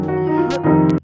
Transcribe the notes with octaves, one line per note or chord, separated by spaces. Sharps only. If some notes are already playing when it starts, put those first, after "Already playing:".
Already playing: F#2 D#3 F#3
F#4
D#4
F4
F2 C3 D#3 D#4